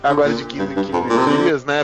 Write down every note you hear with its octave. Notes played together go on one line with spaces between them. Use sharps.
D3
A#2
G2
G2
F2
A#2
C3
D3